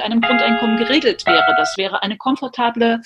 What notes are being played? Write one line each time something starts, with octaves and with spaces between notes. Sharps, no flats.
G#4 F5
E5 F#5 E6 F6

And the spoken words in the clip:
einem Grundeinkommen geregelt wäre. Das wäre eine komfortable